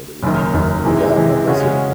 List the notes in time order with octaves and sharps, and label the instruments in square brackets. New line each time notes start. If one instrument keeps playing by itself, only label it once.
[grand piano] F#1 F#2 D#3
F#1 F#2 D#3
C3 E3 G#3
C3 E3 G#3
C#3 G#3 C#4 F#4